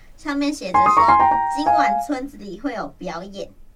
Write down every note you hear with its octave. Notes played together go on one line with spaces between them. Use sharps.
G#5 C6
C6 D#6
A#5 C#6
G#5 C6
G5 A#5
G5 A#5
F5 G#5